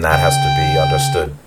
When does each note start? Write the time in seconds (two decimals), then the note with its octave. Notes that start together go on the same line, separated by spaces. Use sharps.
0.11 C#3 G5